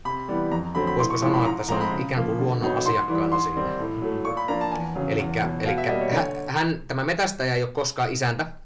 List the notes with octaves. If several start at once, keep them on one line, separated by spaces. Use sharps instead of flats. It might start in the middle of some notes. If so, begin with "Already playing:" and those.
C3 B5
E3 G3 B3
F2 A#5
D3 F#3 A3 C4 B5
B5
A2 C6
C#6
F3 G#3 C#4 E4 C#6
B5
G#2 A#5
F3 G#3 C4 A#5
B5
C#3
F3 A#3
D3
F#3 B3 D#4
G#2 C6
E3 G3
G#2 C6
D#3 G3 C4
A2
F#3 A3
A#2 C#6
B5
F3 A#3 D4 A#5
A5
E2 G#5
C#3 F#3
E2
B2 F#3
B2 F5
E5
G3 A#3 D#5
C#5
D3 C#5